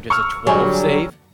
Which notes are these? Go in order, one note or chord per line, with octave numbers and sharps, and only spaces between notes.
C#6 E6 F6
D3 F#3 G3 G#4